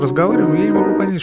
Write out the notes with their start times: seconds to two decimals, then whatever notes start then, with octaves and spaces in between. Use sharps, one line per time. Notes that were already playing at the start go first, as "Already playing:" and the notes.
Already playing: D3 F#3
0.29 D3 F#3 B3 D#4
0.75 F#3 B3 D4 G4 A#4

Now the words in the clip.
разговариваем, я не могу понять,